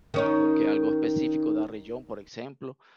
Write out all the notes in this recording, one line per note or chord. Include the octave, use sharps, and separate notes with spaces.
D#3 C#4 D#4